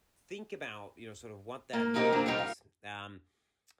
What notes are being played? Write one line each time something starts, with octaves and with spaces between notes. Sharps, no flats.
A#3
F3 A#3 D#4 G4 A#4
C#3 G3 A#3 C4 D4 A#4
G3 D#4 F4 G4
F5